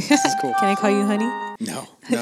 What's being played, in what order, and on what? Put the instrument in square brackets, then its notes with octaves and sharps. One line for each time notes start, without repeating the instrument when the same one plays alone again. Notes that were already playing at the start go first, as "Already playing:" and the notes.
[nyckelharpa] G5
G5 D6
C4 G4
G#3 A#5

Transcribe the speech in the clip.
This is cool. Can I call you honey? no, no.